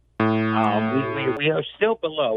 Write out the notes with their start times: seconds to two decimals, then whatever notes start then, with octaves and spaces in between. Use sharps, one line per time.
0.20 A2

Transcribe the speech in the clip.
Um, we, we we are still below.